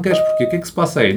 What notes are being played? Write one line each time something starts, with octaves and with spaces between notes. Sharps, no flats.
D#5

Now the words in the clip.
queres porquê? O que é que se passa aí?